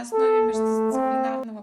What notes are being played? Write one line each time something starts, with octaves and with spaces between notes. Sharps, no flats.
A4
A3
C4